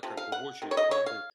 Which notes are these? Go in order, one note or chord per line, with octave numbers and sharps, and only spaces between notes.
C3 F3
F5
F#5
C3 D#3
C#5
D#5
C#5
F5